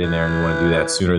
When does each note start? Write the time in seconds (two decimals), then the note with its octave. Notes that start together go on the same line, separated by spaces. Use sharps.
0.03 E3